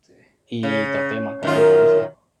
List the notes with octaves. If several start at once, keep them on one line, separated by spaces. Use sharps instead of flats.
C#3
F#2 D#3 F4
A#4